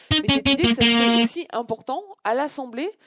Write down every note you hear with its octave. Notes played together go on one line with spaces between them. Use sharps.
D#4
C#4
C#4
A#3
A#3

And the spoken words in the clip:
mais cette idée que ça serait aussi important à l'Assemblée